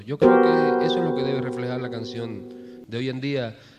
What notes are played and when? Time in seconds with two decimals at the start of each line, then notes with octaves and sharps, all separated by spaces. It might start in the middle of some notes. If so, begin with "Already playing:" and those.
0.22 B3 F#4 G4 A#4 C5